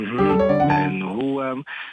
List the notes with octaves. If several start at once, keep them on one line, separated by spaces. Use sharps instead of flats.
G3 G4
G3 A4
C#5
D3 D5
D3 F#5
A5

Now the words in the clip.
لأنه هو